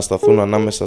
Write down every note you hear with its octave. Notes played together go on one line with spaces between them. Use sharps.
G#4
A4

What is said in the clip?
σταθούν ανάμεσα